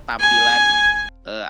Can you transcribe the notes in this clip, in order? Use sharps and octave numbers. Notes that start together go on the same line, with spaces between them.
G#5